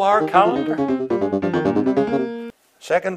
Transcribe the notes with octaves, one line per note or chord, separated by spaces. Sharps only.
G4
D#3
F3 F4
F3
C3
C#3 D#4
D#3
C#3 C#4
C3 C4
C3
A#2 G3
G2 G#3
G2
G2 F3
F2 D#3
G2 A#2
G#2 C3
C3 G3
C#3 G#3
C#3 A#3
C3